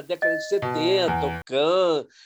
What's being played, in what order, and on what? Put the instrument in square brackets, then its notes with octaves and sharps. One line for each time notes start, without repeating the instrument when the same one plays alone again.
[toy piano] D#5
[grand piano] B2
E2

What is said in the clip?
década de 70, o Kahn,